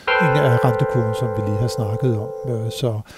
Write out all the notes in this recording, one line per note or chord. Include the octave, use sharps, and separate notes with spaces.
A4 B4 C5 G5 C6 F6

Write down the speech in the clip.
af rentekurven, som vi lige har snakket om. Øh, så,